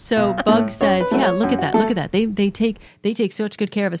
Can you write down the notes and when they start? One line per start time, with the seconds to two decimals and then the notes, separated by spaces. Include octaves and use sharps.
0.17 B1
0.48 A2 A3
0.81 F#2 C#5
1.01 B4
1.11 F#3 A3
1.23 C#5
1.43 F#2
1.59 F#4
1.74 A3 A4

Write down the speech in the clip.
So Bug says, "Yeah, look at that. Look at that. They they take they take such good care of us.